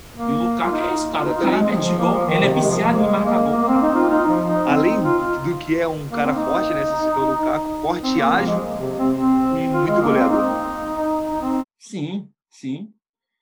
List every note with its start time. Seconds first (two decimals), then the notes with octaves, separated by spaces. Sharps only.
0.15 A#3
0.64 F4
0.71 D#4
1.19 F4
1.27 D#4
1.42 C4
1.60 G#3
1.70 F3
1.84 F3
1.98 A#3
2.13 F3
2.27 D#3
2.40 C3
2.54 D#3
2.63 G#3
2.69 F3
2.82 A#3
2.96 G#3
3.17 G#3
3.25 A#3
3.53 A#3
3.63 A#3
3.67 C4
3.82 D#4
3.95 F4
4.09 D#4
4.28 F3
4.46 D#4
4.66 C4
4.84 D#4
5.03 F4
6.12 A#3
6.23 C4
6.35 D#4
8.03 C4
8.17 A#3
8.31 F3
8.46 G#3
8.79 C3
8.97 C4
9.16 C4
9.73 F4
9.88 G#3
10.02 A#3
10.15 C4
10.29 D#4
11.31 D#4
11.41 C4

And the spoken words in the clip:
E o Lukaku é esse, cara. O cara mete gol, ele é viciado em marcar gol, cara. Além do que é um cara forte, né? Você citou o Lukaku, forte, ágil sim. e muito goleador. Sim, sim.